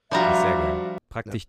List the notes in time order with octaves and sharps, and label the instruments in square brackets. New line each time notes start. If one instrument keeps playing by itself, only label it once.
[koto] F3 G3 A#5 [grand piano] D4 F4 F#4 [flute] E5